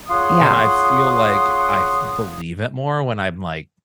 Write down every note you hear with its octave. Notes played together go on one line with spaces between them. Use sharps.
F4 G#4 C#5 F#5 C6 D#6